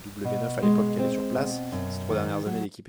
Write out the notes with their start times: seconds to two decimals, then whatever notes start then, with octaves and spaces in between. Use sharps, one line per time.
0.25 B2
0.63 G#3
0.99 C4
1.36 B2
1.72 F#2
2.10 D#3
2.46 F#3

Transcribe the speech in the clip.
W9 à l'époque, qui allait sur place. Ces trois dernières années, l'équipe